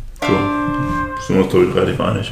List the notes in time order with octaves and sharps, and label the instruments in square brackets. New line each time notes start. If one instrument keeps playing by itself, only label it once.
[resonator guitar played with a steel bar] D4 E5 F5 [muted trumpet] C5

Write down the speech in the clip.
Cool. sind wir uns, glaube ich, relativ einig.